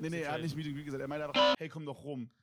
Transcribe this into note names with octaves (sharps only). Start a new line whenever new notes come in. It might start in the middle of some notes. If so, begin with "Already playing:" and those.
C4 D5 B5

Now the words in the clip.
nee, nee, er hat nicht Meet and Greet gesagt. Er meinte einfach, hey, komm doch rum.